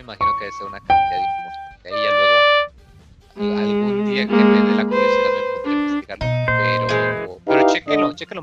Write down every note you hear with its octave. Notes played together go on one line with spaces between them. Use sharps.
C#6
G5
D5
G#3
G#3 A#3
B4 C5
D4
B2 D#4
A#2 C5
E3 G#3
D#4 E4 G4 B4 F5
D3 D4 D#5